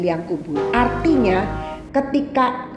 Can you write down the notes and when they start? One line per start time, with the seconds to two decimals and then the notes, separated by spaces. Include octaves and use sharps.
0.55 D#3 B3 G4 G#5
0.77 G#1 F4
1.08 D#3 F#4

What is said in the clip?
liang kubur. Artinya ketika